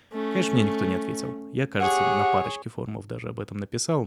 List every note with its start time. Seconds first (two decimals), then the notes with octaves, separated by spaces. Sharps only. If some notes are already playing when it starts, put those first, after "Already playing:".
0.13 A3 C#4
1.80 G4 G#4 C#5 F#5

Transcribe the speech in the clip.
Конечно, мне никто не ответил. Я, кажется, на парочке форумов даже об этом написал.